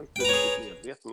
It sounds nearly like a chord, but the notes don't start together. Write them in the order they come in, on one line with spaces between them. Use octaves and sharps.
G5 B4 A#5 C#5 G#4